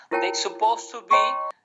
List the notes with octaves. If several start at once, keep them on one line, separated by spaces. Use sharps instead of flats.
E4 F4 A#4 C#5 G5 A5
C#5 D#5 G5 A#5 C6 C#6